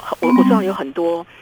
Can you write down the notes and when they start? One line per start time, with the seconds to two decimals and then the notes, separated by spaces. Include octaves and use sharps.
0.23 B3
0.30 C4
0.36 G3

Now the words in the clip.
我我知道有很多